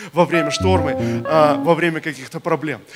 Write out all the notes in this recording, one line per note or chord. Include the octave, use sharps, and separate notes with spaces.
E5
F#2
C4
A#2
C#5
C#4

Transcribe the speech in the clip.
во время штормы, а, во время каких-то проблем.